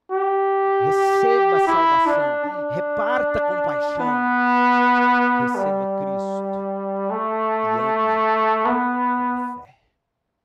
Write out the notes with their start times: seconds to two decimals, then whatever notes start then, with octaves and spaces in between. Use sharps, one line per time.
0.12 G4
1.67 E4
2.06 D4
2.45 D4
4.00 B3
5.55 G3
7.10 A3
8.65 B3